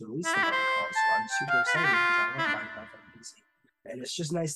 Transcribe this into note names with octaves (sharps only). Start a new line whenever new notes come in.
E4
G4
E4
C5
A5
G5
F5
B4
F4
G4
F4
E4
D4